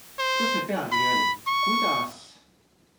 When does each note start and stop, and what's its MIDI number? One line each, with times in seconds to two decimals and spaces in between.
0.19 0.64 72
0.92 1.32 83
1.47 2.05 85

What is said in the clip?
kuidas meil pealkiri oli, kuidas